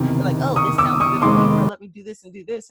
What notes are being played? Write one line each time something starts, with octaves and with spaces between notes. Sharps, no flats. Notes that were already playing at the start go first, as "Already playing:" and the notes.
Already playing: F#1 E2 C3 D#3
C#6 D#6
D6 E6
C#6 D#6
F1 D#2 D#3 G#3 C4 C6 D6